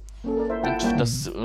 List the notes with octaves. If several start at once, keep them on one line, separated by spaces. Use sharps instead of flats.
A#3 C#4 A4
A#4 D5
E4 C5 E5
E4 F4 F#5 G5 A5
G3 A#3 C#5 D5 G5 B5